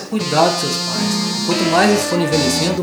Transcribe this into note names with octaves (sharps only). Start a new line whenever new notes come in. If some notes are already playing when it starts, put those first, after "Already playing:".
F3 F4
G#3 A#3
E4 C5 D#5
D4
E2 A4